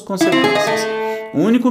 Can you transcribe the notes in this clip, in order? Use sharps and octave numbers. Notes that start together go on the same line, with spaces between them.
E4
C4
G#4
D#5
A3